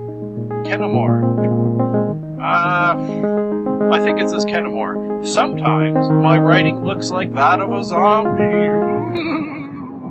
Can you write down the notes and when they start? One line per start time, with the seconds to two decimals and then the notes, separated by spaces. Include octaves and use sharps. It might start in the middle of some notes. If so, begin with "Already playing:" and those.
Already playing: A#2 G#4
0.08 D#4
0.22 G#3
0.37 A#2
0.51 G#4
0.65 D#4
0.80 G#3
0.94 A#2
1.08 A#2
1.23 C4
1.37 G#3
1.51 A#2
1.65 A#2
1.80 C4
1.94 G#3
2.08 D#3
2.23 D#4
2.37 C4
2.52 G#3
2.66 D#3
2.80 D#4
2.94 C4
3.09 G#3
3.24 G#3
3.37 G#4
3.52 D#4
3.66 C4
3.81 G#3
3.95 G#4
4.09 D#4
4.24 C4
4.38 G#3
4.52 G#4
4.66 D#4
4.81 C4
4.96 G#3
5.10 G#4
5.24 D#4
5.39 C4
5.53 D#3
5.67 D#3
5.81 D#4
5.96 C4
6.10 D#3
6.24 D#3
6.39 D#4
6.53 C4
6.68 A#2
6.82 G#4
6.96 D#4
7.11 A#3
7.24 A#2
7.39 G#4
7.53 D#4
7.68 A#3
7.82 G#3
7.97 G#3
8.11 G#4
8.25 F4
8.39 G#3
8.53 G#3
8.68 G#4
8.82 F4
8.97 A#2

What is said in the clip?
Kenmore. Uh, I think it says Kenmore. Sometimes my writing looks like that of a zombie.